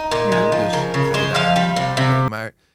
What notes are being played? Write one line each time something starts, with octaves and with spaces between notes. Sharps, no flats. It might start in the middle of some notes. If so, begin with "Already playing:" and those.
Already playing: D#4
A#2
G#3
F3
C#3 A#4
C#3
G#3 C5
F3 F5
G3
C3
C3